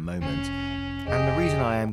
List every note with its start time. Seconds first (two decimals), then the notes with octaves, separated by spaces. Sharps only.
0.21 F1 C#4
1.08 F1 G4 G#4 D#5